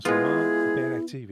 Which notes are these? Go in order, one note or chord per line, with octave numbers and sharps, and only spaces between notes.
G#3 B3 E4 F4 G#4